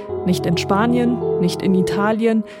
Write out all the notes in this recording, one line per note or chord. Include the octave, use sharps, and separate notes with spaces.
F#2 F#4 G#4
C#3 E4 F#4
F#2 F#4 G#4
E3 F4 G4
E4 F#4
E3
F4 G4
E3
G4 A4